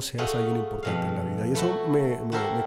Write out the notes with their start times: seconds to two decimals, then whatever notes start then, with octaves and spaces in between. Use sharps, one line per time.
0.18 A3 F4 F#4 G#4 A4 G#5
0.83 F2 B2 F5
1.55 A3 E4 F#4
2.32 E4 F#4 G4 A4 A#4 C5